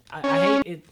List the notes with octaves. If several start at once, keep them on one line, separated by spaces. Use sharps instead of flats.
C#4